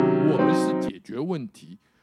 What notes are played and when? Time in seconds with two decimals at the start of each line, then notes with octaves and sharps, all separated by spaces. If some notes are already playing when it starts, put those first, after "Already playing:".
Already playing: C3 D#3 F#3 C#4
0.37 F#3 C4 D#4